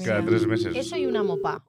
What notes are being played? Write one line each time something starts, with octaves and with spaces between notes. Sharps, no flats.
A#2 F3 G#3 C#4 E4
F4
E4
F4
F#4
A4
G#4
G4